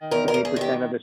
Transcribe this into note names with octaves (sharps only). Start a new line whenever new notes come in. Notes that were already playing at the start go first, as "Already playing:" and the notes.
Already playing: D#3
E2 A#4
A#4
E2
G#4
D#3 G4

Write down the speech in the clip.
20% of the